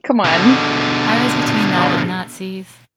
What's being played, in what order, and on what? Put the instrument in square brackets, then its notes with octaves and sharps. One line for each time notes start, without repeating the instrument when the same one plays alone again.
[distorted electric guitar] B2 D3